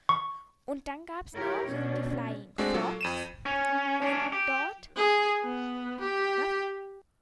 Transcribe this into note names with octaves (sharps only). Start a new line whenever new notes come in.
C#6
E4 G4 A#4 C#5
B2 C#4 D4
G#3 A3 C4 D4 F#4
A#2 F#3 A4
F2 D#7 E7
C#4
C#4 D4
G4
G#4
B3
G4